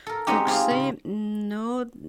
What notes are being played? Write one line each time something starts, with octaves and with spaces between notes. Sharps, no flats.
A4 A#4
G#3 C4 C#4 D#4 F#4 G4
C4 F4 G4 G#4
C#3